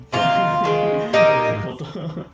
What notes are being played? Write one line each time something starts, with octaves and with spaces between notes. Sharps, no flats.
C3 D#3 A#3 C#4 F4
D#3 G#3 C4
A#2 G3 A#3 D#4 G4